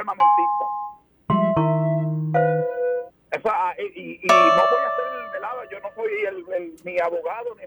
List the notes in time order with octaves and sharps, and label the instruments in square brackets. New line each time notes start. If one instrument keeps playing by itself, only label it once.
[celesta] G#5 C6
[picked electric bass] F3 G3 G#3 [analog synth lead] E5 [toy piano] C6
[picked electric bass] D#3 [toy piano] E4 A#4 C#6
[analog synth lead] B4 [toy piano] C5 E5 F5
[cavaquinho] C#5 D5 E5 C#6